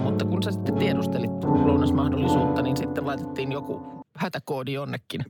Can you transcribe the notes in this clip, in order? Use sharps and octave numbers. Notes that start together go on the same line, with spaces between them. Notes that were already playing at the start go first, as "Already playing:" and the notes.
Already playing: G#2 F#3 A3
C#3 F#3 A3 C#4
F2 D3 G#3 B3 D4
C#3 F3 B3 D4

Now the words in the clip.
Mutta kun sä sitten tiedustelit lounasmahdollisuutta, niin sitten laitettiin joku hätäkoodi jonnekin.